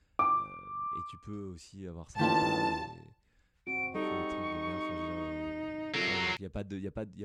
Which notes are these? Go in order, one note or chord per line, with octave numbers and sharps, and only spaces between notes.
D6
A1 D#2 D4 F4 G4 A5
C4 F#4 D7
G3 D#4 A4 C#6
C3 F#3 F4 A4 A#4 C7